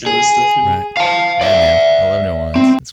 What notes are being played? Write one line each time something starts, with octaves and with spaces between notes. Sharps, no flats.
G#4
F5 A5
D5 E5
C4